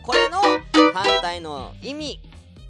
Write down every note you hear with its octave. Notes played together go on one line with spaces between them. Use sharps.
F4 A#4 C#5
D#4 F#4 B4 D5
D#4 F#4 B4 D5
G4 B4 E5